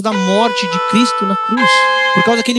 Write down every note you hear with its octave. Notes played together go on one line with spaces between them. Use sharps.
B4
A4
C5 G#5 C6